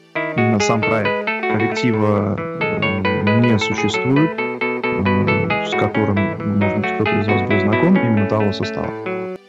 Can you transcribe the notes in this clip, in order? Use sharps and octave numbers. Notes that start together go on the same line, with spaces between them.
D#3 E4
G#3 F#4
G#3 G#4
D#3 A4
G#3 B4
A3 A4
F#4
A2
F#4
A3
A4
A2
E3
E3
G#3 A4
A2 C#5
A2 B4
G#3 B4
B4
A2
A4
A2
G#4
F#3 A4
A3 B4
B2 A4
B2 A4
B2 A4
B2 B4
E3 A4
G#3 G#4
A2 F#4
A2 C#4
E3 E4
E3
F#3 D#4
A3 F#4
A3 G#4
B2 F#4
F#3 E4
B2 E4
A2 C#4
A3
A3
A3
A2
F#3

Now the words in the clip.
именно сам проект. Коллектива не существует, с которым, может быть, кто-то из вас был знаком, именно того состава.